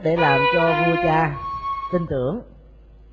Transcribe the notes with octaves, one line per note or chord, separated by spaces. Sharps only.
B4
F4
C#6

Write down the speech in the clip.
để làm cho vua cha tin tưởng.